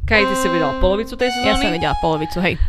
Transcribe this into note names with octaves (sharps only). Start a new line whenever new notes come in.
C4
F#5
G#5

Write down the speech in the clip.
Kaj, ty si videla polovicu tej sezóny? Ja som videla polovicu, hej.